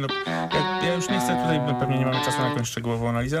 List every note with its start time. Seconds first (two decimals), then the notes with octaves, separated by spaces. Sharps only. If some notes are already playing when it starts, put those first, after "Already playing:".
0.10 G4
0.27 E2
0.52 F#4 A#5
1.09 B2
2.14 D3 A5